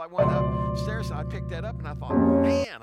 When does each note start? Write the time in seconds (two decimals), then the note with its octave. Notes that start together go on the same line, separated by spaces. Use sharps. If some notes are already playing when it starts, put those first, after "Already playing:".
0.18 C#2 B2 F3 D5 C6
2.10 F2 G3 A#3 C#4